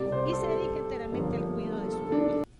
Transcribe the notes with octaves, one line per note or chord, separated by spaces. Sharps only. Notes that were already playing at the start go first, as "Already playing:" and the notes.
Already playing: C2 C3 G3 D5
C5
A4
G1 G2 F3 A#3
A4
A4
D4